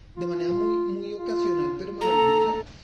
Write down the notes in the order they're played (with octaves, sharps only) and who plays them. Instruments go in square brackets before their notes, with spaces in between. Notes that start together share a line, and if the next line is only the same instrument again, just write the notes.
[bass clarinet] F4
F4
[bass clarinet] A#3 [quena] A4 [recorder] A#5